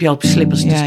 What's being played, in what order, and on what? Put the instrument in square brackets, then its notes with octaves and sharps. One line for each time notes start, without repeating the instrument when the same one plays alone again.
[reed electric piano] G2 D#3 F#3 B3 D4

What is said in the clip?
je al op slippers. Ja, dus